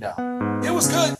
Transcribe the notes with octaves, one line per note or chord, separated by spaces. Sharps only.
B3 F#5
G#2
B3
C#3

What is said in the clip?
know, it was good.